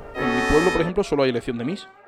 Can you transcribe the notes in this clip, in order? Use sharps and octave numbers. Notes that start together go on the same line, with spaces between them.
B3 C#4 F#4 A4 D#5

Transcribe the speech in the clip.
En mi pueblo, por ejemplo, solo hay elección de Miss.